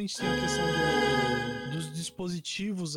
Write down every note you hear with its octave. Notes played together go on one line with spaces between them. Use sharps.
D2 B3 G#4 G6 G#6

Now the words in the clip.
gente tem a questão do, dos dispositivos